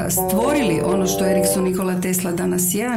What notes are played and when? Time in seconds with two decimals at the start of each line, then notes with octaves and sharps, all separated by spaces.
0.16 F#3
0.41 A#2
0.57 D3
0.90 G2
1.54 C5